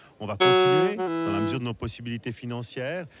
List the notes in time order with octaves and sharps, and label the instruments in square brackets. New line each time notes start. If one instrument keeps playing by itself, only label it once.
[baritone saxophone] F#3
F#3
E3